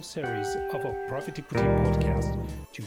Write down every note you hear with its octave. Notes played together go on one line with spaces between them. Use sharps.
G4 F#5
C#2 A#2 D#3 E3 G3 A#4